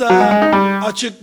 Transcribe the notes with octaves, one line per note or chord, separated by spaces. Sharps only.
F#3
G#3
G#3
D#4
G3